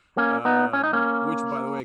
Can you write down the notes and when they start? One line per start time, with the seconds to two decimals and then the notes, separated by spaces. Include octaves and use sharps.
0.17 A#3 C#4
0.45 B3 D#4
0.73 C#4
0.84 D#4
0.93 A#3 C#4